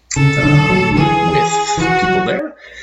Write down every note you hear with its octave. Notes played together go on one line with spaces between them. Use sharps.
C#3 A4
D3
F#3
D3
E3 G#4
E3 F#4
F#3